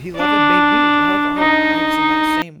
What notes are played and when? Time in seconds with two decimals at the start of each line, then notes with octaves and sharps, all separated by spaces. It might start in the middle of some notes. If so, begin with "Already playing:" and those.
0.16 D4
1.38 D#4